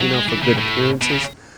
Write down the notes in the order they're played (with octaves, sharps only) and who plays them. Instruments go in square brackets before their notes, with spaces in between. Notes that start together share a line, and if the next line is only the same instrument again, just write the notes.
[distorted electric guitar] F#3
G#3
E3
C#3
A2
B2
C#3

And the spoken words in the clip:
you know, for good appearances.